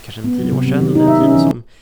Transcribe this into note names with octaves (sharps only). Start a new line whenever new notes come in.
B3
F#3
C3
F#3
D#3
D#4
E5
C#4
E3